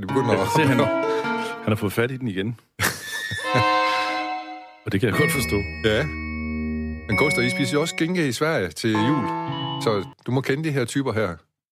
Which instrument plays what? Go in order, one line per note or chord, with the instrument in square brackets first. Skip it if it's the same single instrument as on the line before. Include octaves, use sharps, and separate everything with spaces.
[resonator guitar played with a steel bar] C#3
A#4
C#4
E4
A4
A#3
[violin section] A6 A#6
[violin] D#4 [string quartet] C5 [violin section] F#5 E6 C7
[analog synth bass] E3 [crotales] C#6 A#6 C#7
[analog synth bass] D#2
[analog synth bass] F#3 [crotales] C#7
[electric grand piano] E3 A5 C6
[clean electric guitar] C#3 B5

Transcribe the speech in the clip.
De begynder Jeg kan se, at... han, han har fået fat i den igen. og det kan jeg godt forstå. ja. Men Gustav, I spiser jo også skinke i Sverige til jul. Så du må kende de her typer her.